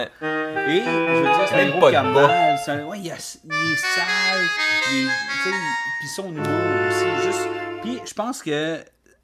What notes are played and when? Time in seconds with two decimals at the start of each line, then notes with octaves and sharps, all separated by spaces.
0.22 D#3
0.55 G4
0.85 E3
1.07 E3
1.25 G#4
1.39 D5
1.53 C#5
1.80 D5
2.04 A4
2.28 F5
3.51 D5
3.83 F#4
4.08 G#4
4.32 G#4
4.58 D#4
4.81 C5
5.08 G#5
5.29 C#4
5.52 A#5
6.38 G#2 F4 F#4 A4